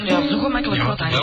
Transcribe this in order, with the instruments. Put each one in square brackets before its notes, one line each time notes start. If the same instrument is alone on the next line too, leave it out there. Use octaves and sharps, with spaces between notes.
[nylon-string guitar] C#4 D4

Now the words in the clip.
Ja, zo gemakkelijk wat Nou, dan.